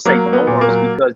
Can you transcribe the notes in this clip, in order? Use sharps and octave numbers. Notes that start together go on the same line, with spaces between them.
F#3 A#3
F#3
B3
A#2
A#3
F#3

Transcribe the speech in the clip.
say norms because